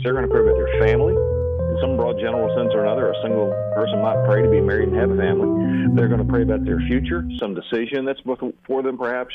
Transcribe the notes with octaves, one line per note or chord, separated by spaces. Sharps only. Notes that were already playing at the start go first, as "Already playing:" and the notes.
Already playing: C3
G4
C2
A4
C2
C5
B2 A4
E2
A4
B4
E2
E3 C5
A2
A2
D#5
E3 C5
C5
A2 E5
D#5
A2 C5
D#5
G3 C5
D#5
A2
D#5
G3
E5
B2 C5
A4
E2
G4
E2
F#4
F#4
F#3 G4
G4
A2
E4
F#3
C4
B2 B3
C2
C4
C2
D#3 B3
D#2